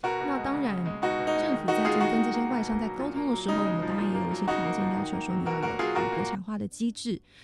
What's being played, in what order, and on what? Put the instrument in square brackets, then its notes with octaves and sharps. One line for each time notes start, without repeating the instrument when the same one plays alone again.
[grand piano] B2 F#4 A#4
B2
G#3
C#3
C#3
G#3
B2 D#4 F#4
B2
D#4
G#3
D#3
D#3 D#4 F#4
G#3 F4 G#4
D#3 D#4 F#4
D#3
A#3
B2
A#3
F#3
A#2
A#3
F#3
C#3 D#4
G#3
F3
A#2
A#3
F#3
C#3 D#4 F#4
A#3
F3
D#3
A#3
F#3
B2 F#4 A#4
A#3 F#4 A#4
F#3 F4 G#4
A#2 F#4 A#4
A#3